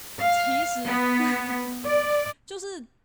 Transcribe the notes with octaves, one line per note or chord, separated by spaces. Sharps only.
F5
B3
D5